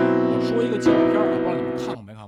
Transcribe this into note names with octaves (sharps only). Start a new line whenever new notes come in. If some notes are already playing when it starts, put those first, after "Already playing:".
Already playing: B2 F#3 C4 E4
C2 C3 F#3 B3 D#4 E4